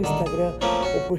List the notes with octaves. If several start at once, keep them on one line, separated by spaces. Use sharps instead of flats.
D3 D#3
G#4
F3 A3 A#3 C4 C#4 E4
C#4 F#4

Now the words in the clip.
Instagram ou por